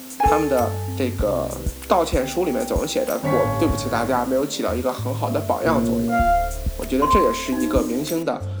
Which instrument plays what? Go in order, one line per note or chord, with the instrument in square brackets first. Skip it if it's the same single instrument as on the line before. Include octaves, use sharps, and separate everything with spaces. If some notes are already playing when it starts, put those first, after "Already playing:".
[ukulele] A4 G#5
[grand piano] G1 C#5 B6
[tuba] A#2
[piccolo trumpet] F5
[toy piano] C6
D#4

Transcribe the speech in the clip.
他们的这个道歉书里面总是写的“我对不起大家，没有起到一个很好的榜样作用”。我觉得这也是一个明星的